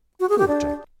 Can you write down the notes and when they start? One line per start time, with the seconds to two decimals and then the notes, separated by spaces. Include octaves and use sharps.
0.20 F#4
0.29 G#4
0.39 G4
0.48 D4